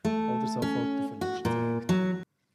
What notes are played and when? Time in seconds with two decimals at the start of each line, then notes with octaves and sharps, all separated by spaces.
0.05 A3
0.62 C#4
1.21 F#4
1.45 A#2
1.89 F#3